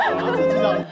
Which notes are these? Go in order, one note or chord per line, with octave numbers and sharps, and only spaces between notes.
F#2 E3 C4 D#4 F#4 A4
G#4 C5
D#5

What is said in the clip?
然后这几场